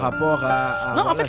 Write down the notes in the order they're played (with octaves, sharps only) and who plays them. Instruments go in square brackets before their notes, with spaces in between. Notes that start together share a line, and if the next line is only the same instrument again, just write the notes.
[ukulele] D4 [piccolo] F6
[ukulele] D5 G5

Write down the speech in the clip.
rapport à. à non en fait ce